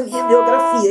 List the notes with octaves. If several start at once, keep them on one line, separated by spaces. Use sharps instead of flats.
E4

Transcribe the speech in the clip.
minha biografia